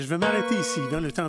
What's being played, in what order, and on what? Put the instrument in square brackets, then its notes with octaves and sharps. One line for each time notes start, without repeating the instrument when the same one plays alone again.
[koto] A#3 [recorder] B4 [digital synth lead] C#6